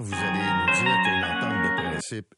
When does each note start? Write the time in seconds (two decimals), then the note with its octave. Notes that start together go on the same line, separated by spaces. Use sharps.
0.12 D#3 F#3 C4 G#4
0.41 A#4
0.68 F#3 C#4 C5
0.86 A#5
1.05 G#5
1.23 F#3 A#3 C#4 F#5
1.51 A#4
1.78 F3 G#3 C4 G#4